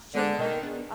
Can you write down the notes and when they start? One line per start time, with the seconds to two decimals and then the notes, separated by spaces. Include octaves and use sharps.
0.15 D3 G#3 B3 D4 G#4
0.38 B2 D#3
0.62 B3 D4 G#4